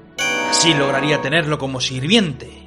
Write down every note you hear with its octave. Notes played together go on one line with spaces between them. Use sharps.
G2 C#3 B3 D#4 C#5 F#5 G5